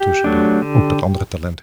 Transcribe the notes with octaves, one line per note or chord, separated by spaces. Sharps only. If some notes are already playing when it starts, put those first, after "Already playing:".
Already playing: G4
F#3 A3 D4
D3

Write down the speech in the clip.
tussen die ook dat andere talent